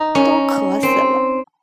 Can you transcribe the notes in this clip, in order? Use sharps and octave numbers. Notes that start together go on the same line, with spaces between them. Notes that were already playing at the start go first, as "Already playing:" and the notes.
Already playing: D#4
C#4
C4